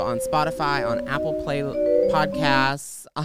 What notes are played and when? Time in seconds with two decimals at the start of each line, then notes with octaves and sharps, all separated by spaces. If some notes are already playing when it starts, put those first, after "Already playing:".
Already playing: C5
0.23 B3
0.54 D#4 F#4
0.77 D5
0.84 B3 C#5
1.13 D#4 F#4 D#5
1.43 B3 D#5
1.73 D#4 F#4 D5
1.86 B4
1.94 C5
2.02 G3 C#5
2.32 C4 D#4 D5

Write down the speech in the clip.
on Spotify, on Apple Play Podcasts,